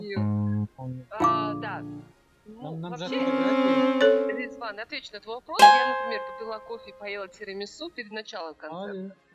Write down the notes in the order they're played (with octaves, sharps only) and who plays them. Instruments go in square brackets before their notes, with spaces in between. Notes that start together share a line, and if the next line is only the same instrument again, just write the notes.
[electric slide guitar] G#2
[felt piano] A#1 D3 [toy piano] F4 F5 D6
[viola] C4 C#4
[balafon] A4 C#5
[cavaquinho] C5 G#5